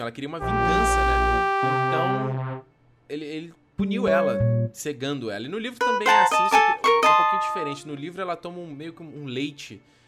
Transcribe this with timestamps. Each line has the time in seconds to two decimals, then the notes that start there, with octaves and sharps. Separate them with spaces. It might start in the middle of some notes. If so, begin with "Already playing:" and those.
0.42 A#1 G4
1.63 C3
3.79 G3
4.07 C#5
4.40 A#2
5.81 B4
6.06 C5 F#5 A5 A#5
6.31 D#5 A5
6.51 A4 G#5 A5 D6
6.84 A#4 C5 C#6
7.03 D#5 A5 C6